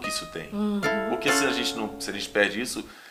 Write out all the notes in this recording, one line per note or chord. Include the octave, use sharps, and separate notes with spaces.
D#5
E4 A4 F5
C#4 F4 A4 F5 F#5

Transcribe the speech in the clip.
que isso tem. Uhum. Porque se a gente não, se a gente perde isso,